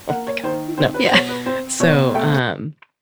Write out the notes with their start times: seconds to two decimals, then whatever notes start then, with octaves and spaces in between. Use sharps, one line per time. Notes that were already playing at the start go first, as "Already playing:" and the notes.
0.09 A#3 F#5
0.27 C#5
0.43 D#3 C5
0.77 C4 C5
0.94 B4
1.06 C5
1.11 B2 C#5
1.29 B4
1.46 C4 C5
1.80 B2 C#5
2.15 A3 G5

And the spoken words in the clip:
Oh my god, no. Yeah. So, um,